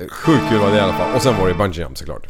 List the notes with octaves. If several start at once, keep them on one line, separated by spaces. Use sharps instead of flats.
D#3 A3 A4 D6 E7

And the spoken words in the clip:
Sjukt kul var det i alla fall. Och sen var det bungee jump såklart.